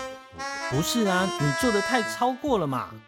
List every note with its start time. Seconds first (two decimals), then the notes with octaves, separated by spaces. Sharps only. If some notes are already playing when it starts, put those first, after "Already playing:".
Already playing: C4
0.39 C#4
0.61 E4
0.72 D#4
1.05 F4
1.39 E4